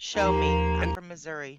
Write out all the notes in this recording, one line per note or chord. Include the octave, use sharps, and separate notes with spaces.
D#2 F3 A#3 G4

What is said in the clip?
Show me. I'm from Missouri.